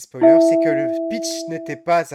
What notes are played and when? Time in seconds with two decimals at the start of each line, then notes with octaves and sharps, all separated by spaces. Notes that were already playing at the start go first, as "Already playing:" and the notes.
0.21 E4 E5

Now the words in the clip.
spoiler, c'est que le pitch n'était pas